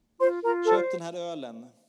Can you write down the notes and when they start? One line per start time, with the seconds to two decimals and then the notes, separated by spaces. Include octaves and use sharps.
0.19 F4 C5 C6
0.43 F4 A#4 A#5
0.67 A4 C5 A5